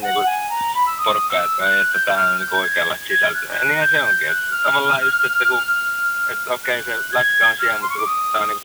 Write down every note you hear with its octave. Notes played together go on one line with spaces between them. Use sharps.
F#5
G#5
A#5
B5
E6
D#6
E6
F#6
G6
F6
G6
G#6
G#6
F6
F#6
F#6
G6
G6
F#6
F6
F#6
G#6
F6
C6
C#6
D6
D#6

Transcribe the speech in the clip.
niinku porukka, että ei, että tämähän on niinku oikeanlaista sisältöä. Ja niinhän se onkin. Että tavallaan just, että kun että okei se lätkä on siellä, mutta kun tämä on niin